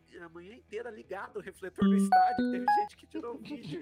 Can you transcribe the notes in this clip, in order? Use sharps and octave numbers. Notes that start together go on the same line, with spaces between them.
G3
F#5
B3
G#5